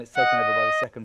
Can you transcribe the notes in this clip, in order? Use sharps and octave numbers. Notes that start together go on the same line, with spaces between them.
D#5 F#5